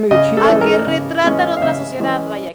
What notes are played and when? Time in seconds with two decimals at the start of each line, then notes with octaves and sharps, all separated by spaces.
0.11 C#3 D#5
0.37 A4
0.49 E3 G#3 C#4
0.61 A#4
0.87 C#3
1.24 E3 G#3 C#4
1.57 F5
1.62 C#3 E5
2.00 E3 G#3 C#4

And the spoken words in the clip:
medio chidas. a que retratan otra sociedad, vaya,